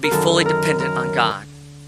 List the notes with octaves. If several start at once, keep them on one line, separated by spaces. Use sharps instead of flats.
A#4
F#2 D#3 A4
A#4
A#4